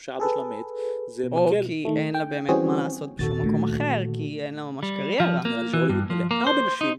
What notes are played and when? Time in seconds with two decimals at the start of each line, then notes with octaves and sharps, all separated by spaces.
0.20 G#4 A4 B4
1.23 B2
1.85 D#3 A3
2.14 G5
2.49 E3 G3 C4 C#4 F#4 G#4
3.19 D#1 D#3 F#4 A4 A6
3.43 A#2 D3 A3
4.83 G3
5.20 F3
5.45 A#3
5.74 E3
5.89 G2
6.10 F3
6.31 A#3
6.47 C5
6.81 D#4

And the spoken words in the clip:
שאבא שלה מת, זה או מקל. כי אין לה באמת מה לעשות בשום מקום אחר, כי אין לה ממש קריירה. נראה לי שהוליווד מלאה בנשים